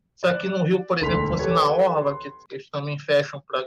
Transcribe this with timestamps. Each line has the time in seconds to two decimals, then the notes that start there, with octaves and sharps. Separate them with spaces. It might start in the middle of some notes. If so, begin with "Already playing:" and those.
0.23 D5 F#6 E7
1.01 E1 D2 D3 C6 B6 F7
1.39 G4 A4 B4 C#5
2.02 C6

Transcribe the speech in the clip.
Se aqui no Rio, por exemplo, fosse na Orla, que eles também fecham para a